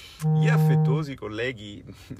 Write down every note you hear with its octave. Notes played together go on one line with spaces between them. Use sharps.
D#3